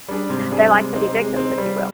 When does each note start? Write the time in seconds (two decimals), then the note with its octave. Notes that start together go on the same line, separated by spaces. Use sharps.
0.09 G3 D4 G#4
0.29 G#2 C3
0.51 G3 D4 G#4
0.73 G#3
0.94 C4 D#4
1.15 G#3
1.36 C4 D#4
1.58 G3